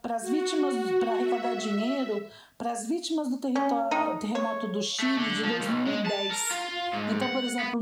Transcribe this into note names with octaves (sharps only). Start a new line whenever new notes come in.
F#4
E5
C#4
D#4
C#5
A3
D3
F3
B1
G#3
A5
A#4
F4
G#2
F#5
B3